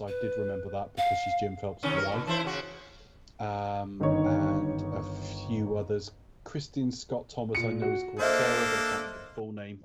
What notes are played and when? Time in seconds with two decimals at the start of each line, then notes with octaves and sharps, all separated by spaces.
0.08 B4
0.97 F5
1.83 C3 D#3 C#4
1.98 A#4
2.12 A#2
2.27 E3 E4 C5
2.44 C#3 F#4
4.00 G1 D#3 D#4 C#5
7.55 A#2 C#7
7.82 F#4
8.19 A#3 D4 A4 C5 D#5 E5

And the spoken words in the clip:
I did remember that because she's Jim Phelps' wife. Um, and a few others. Christine Scott Thomas, I know is called Sarah, but I can't remember the full name,